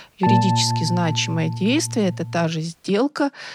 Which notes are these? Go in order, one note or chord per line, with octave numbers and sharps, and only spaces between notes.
A#2 A5